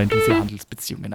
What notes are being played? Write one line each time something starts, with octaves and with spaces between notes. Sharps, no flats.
A4
E4